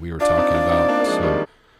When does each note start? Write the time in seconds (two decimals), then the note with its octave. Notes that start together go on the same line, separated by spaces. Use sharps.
0.20 D4 F4 D5
0.37 C4 D#4
0.54 D4 F4
0.71 C4 D#4
0.88 A#3 D4
1.00 A#3
1.06 F3 G#3
1.23 D#3 G3